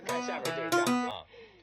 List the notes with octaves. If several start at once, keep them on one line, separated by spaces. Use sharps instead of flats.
B3
E3
F4
B3